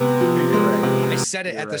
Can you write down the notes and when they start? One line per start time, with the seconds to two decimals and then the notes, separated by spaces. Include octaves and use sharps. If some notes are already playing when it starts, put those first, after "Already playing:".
Already playing: C3 G#3 B3
0.21 F3
0.53 G#3
0.83 C3